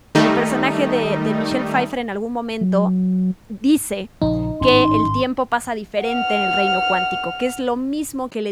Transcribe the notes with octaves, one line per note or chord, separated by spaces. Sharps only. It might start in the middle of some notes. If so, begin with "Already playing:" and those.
D#3 G3 A3 D#4
F#3
A#1 C#3 F3 D#4
G#1 A2 C#4 C6
F#5 F6